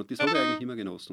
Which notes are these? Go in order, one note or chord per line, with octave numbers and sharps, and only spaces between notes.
D4
A4
D#4